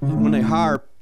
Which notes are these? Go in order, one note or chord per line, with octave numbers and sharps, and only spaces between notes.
C#3
D#3
A2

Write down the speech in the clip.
when they hire